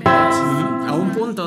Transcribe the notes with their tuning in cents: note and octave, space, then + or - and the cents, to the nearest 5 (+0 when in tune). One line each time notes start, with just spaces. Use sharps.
C4 +0 E4 +30 E5 +0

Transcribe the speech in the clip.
Muy pegadas en puntos. a un punto,